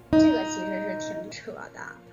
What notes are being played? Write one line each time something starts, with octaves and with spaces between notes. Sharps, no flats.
D#4